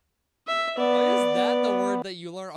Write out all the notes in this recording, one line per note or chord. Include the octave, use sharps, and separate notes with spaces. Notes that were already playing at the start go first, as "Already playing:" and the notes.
E5
B3 D5
B3